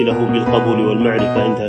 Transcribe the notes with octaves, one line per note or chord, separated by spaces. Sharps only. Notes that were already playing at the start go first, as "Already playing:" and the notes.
Already playing: A#4
B2
B2
B2 B4
B2
B2
B2
B2 D#5
B2 B4